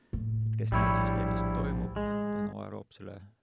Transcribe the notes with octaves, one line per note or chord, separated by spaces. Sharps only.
A2
A#1 G3 E4 C#5
G#3